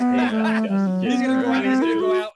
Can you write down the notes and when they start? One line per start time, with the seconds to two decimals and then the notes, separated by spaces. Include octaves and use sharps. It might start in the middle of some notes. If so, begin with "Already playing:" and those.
Already playing: B3
0.31 A3
0.68 G3
0.87 F#3
1.06 B3
1.25 C4
1.45 C4
1.63 C4
1.82 E4
2.00 F#4